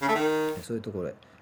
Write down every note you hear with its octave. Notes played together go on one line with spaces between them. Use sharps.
C#3
A3
D#3